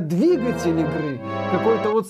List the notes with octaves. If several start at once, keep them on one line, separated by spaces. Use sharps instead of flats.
E2 E3 A#3 C5
C5
G#2 G3 C4 E4 C#5